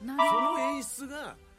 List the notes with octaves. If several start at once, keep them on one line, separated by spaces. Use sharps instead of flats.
E5 A#5 B5 D6